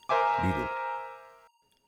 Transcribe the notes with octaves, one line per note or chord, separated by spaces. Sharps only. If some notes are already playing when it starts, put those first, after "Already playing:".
A#4 C5 E5 G#5 D6